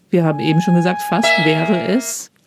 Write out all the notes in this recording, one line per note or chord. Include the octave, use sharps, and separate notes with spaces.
G#5
A#3 E5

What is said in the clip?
Wir haben eben schon gesagt, fast wäre es